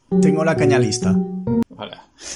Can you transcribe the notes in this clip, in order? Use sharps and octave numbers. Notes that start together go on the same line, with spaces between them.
F#3 G4
A#2 F#4
F#3 G4
B2 A#3 A#4